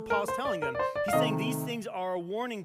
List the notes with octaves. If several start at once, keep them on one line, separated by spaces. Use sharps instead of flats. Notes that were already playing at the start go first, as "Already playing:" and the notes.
Already playing: A3
A#4
C5
D5
A#4
D5
C5
D5
F5
C3 D#3 A3 D#5